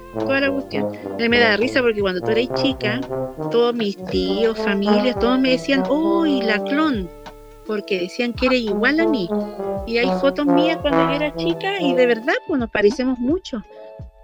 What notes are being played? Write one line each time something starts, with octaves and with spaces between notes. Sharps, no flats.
A2
G2
G#2
G2
G#2
A2
A#2
C3
B2
C3
D#3
F#3
G3
A3
G#3
G3
E3
F#3
G3
G#3
A3
G#3
G3
F#3
F3
E3
E3
F3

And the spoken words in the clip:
toda la cuestión. me da risa porque cuando tú eres chica, todos mis tíos, familias, todos me decían, ¡Uy, la clon! Porque decían que eres igual a mí. Y hay fotos mías cuando yo era chica y de verdad, pues nos parecemos mucho.